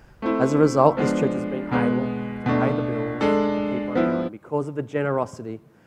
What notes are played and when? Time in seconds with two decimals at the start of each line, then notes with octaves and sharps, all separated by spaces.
0.22 A3 C4 E4
0.97 F3 G#3 B3 D4
1.71 B2 G#3 B3
2.46 B2 A3 D4
3.21 G#3 D4 A4
3.95 F3 B3 E4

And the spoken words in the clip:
as a result, this church has been able to pay the bills and to keep on going because of the generosity